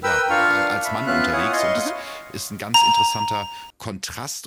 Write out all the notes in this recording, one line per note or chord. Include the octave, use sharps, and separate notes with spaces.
A#4 B4 G5 B5 E6
D4 F4 F5 C#6 F6
E5 B5
B3 C#4 F4 E5 F5 F#6
E4 F4 C#5 F#5 G#5 D#6
D#5 F5 C6 C#6
A#5